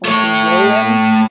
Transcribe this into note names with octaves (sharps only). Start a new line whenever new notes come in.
A3 C#5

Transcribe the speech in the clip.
ons museum